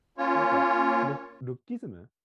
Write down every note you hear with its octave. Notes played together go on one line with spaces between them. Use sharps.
A#3 C#4 F4 C#5